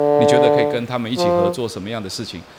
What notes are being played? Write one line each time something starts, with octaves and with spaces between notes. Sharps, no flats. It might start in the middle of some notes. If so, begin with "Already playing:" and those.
Already playing: D3
F3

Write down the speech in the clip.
你觉得可以跟他们一起合作什么样的事情。